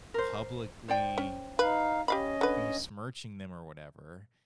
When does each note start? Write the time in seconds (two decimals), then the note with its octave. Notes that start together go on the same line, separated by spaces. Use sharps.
0.14 A#4 C5
0.88 C5 D5 G5
1.18 C#4
1.59 D#4 B4 F5
2.08 C#4 G4 D#5 F5 B5
2.41 D3 B4